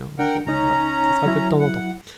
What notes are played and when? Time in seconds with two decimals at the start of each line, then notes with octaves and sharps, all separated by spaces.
0.19 D4 A#4 F#5 G5
0.47 C#2 C#4 D#4 A#5
1.26 F#3 E4
1.60 F#5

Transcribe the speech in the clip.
Hein, donc euh, voilà, ça sera que de temps en temps.